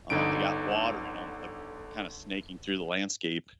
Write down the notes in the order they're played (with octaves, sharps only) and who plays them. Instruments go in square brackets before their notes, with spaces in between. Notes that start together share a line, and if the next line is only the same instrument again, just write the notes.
[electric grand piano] G1 D3 D#4 D7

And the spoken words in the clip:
um, they got water in them, like kind of snaking through the landscape.